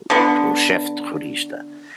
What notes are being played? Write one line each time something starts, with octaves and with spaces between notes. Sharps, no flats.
D3 B3